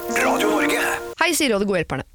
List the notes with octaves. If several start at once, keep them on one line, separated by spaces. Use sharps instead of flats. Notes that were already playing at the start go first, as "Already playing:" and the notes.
Already playing: F4 A#4 D#5
A#3
C4
D#4
D4